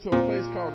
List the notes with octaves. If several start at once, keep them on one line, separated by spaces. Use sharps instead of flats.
A#2 C4